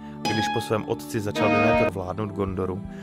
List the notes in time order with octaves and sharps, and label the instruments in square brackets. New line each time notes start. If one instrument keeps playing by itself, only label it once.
[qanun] G#5
[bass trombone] A#3 [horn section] D#4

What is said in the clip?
a když po svém otci začal Denethor vládnout Gondoru,